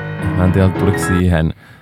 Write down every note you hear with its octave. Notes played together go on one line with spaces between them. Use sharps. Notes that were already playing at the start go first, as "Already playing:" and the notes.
Already playing: G#1 F#6 A#6
F#2 D#3
E1
E2 C#3 E3
A#6
E6 G#6